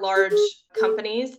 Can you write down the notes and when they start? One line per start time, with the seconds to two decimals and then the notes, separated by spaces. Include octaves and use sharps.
0.16 G4
0.31 G#4
0.76 A4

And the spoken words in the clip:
large companies.